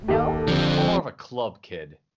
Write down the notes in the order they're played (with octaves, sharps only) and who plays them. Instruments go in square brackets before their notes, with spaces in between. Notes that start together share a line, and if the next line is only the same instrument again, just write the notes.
[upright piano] D#2 [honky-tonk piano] G4 A4
[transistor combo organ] D3 [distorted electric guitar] F3 C4
[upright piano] C5 G5